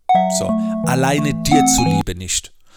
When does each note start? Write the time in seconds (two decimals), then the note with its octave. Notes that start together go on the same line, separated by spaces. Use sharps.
0.09 F#5
0.15 F#3 E5
0.49 A3
0.84 E3
1.18 A3
1.52 C4 F#5
1.78 G#5
1.86 E3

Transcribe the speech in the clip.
So, alleine dir zuliebe nicht.